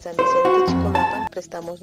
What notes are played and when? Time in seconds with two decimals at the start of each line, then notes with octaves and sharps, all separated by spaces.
0.19 C5
0.45 F#4
0.68 F2
0.95 A5